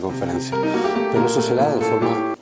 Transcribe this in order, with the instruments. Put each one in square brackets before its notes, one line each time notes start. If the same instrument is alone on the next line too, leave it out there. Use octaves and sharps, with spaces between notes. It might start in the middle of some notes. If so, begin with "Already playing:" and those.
[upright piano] C3
C3
G3 A#4
D#4
A#3 F#4
G4
A3 G4
A#2 A#4
A3
A#2
A2 A4
A2 G4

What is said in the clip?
conferencia. Pero eso será de forma